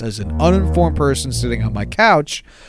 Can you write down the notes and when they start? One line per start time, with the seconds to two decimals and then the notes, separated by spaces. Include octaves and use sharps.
0.21 D#2
1.28 A#1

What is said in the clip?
as an uninformed person sitting on my couch,